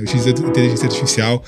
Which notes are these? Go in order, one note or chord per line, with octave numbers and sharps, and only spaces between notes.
F#2 E3 B3 F#4
F#4
E4
F#2 E3 B3 D4
D4
G#4
F#4
E2 B2 F#3 G#4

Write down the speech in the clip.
Utilizando inteligência artificial.